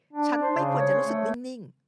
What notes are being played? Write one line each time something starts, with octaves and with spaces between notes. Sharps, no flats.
D4
C5
C#3
C#5
A3